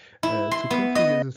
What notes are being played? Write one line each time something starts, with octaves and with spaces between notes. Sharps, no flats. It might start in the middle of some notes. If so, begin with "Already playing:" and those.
E4
C6
B3
D#5